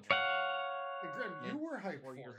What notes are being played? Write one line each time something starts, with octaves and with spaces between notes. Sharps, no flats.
C#5 F5 F#5